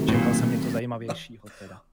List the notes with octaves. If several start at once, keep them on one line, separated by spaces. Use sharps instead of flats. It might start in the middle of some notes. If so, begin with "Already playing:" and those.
Already playing: C3 D#3 F#3 A3
A2
A#2